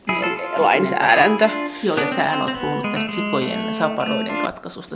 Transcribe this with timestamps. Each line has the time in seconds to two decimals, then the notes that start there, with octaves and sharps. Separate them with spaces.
0.09 E4 G#4
0.22 F4 A4
0.37 F4 A4
1.10 E4 G#4
1.39 D4 F4
1.97 B3 D4
2.12 C4
2.26 C4
2.48 C4
2.54 B3
2.84 G#3
2.96 A3
3.09 G#3
3.42 A3
4.00 A3
4.29 D4 F4